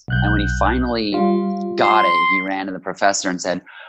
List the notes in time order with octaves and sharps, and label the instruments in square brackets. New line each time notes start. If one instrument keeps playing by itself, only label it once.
[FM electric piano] B1 F#6 G6
G3 F4
[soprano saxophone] C6